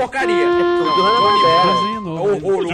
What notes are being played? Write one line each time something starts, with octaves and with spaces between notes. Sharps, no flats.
F4
C6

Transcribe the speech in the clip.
porcaria. É tudo Hanna-Barbera. Novo. né? Horroroso.